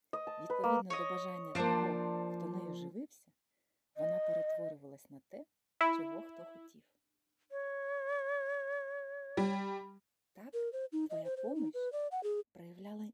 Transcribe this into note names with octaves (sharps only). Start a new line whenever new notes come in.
D#5
A5
B4
A#3
C#5 D#5
F3 A#3 D4 C5 D5
D#5
E4
C#5
G3
A#4
C5
D#4
D#5
C5
C5
D#4
B4
D5
F#5
G#4